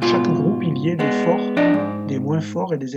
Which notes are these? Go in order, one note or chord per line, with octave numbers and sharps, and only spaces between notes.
G#2 B2 F4
G#3 B3
F2 D4 D5 D#5
G#2